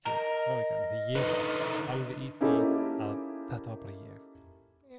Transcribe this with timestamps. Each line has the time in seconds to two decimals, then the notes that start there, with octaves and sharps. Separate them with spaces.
0.05 A#4 D#5
1.15 D3 D#4 B4
2.41 A#3 C#4 D#4 E4 G4 A4